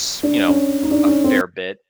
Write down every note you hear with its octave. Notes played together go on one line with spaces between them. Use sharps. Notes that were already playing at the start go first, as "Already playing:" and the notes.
D4
C#4
D#4
D4
C#4
C4